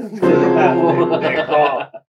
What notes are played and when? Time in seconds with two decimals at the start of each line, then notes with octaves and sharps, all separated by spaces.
0.22 C#3 F3 F#3 G#3 C4 C5
1.36 A6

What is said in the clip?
se lo pongo.